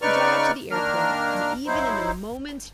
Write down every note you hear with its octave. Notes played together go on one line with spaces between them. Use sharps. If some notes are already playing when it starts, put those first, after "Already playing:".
C#3 D#4 B4 D5 C#6 F6
D#3 A#3 D4 A#4 F6
F#3 D#4 E4 C5